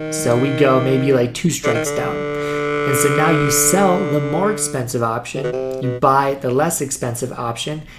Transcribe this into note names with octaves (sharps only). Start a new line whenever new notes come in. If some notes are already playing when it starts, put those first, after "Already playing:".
Already playing: D#3
D3
D#3
D3
C3
B2
C3
B2